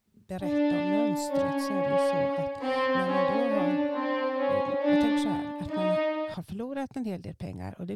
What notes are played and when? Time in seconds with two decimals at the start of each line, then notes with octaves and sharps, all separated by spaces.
0.42 D4
1.30 C#4
1.74 C#4
2.62 C4
3.06 C#4
3.49 D4
3.94 C4
4.37 C#4
4.81 D4
5.69 D#4